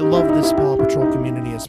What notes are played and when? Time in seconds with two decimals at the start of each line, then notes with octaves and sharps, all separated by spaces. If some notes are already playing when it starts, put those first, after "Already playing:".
Already playing: D#4 G4
0.15 E4
0.29 D#4
0.43 E4
0.57 G4
0.79 E4
1.01 D#4